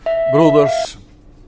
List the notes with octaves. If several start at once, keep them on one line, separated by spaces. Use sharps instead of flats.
E5
F5